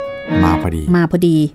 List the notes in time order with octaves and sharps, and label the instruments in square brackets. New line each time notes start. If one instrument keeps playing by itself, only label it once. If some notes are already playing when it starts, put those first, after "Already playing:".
Already playing: [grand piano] C#5
[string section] D#3 A#3 D#4